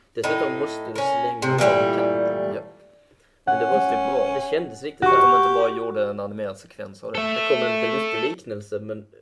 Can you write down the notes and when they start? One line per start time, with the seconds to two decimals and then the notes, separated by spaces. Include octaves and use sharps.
0.24 A2 D#4
0.96 C#4 A#4
1.42 C3
1.58 A#2 E3 G3 A3
3.47 C#4 F#5
5.02 F#4 G4 C#6
7.15 A4 E5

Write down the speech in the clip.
Dessutom måste du slänga han över kanten. Ja, Men det var riktigt bra. Det kändes riktigt Att såhär. de inte bara gjorde en animerad sekvens av det. Här kommer en liten lustig liknelse men